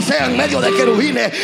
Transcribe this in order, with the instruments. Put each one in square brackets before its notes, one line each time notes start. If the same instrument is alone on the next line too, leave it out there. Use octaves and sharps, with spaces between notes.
[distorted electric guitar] F2 G3
[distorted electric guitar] F#3 D#4 [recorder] G4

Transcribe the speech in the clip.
sea en medio de querubines.